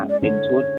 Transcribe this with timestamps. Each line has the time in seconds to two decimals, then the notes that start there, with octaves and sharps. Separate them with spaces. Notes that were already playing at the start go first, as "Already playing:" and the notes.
Already playing: G#3 C#4
0.10 D5
0.22 D3 C#5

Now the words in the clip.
เป็นชุด